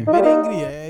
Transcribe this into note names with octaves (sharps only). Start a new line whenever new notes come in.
D#4
F4
G3
D#4